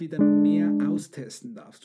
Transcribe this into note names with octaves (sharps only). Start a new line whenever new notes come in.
G#3 D4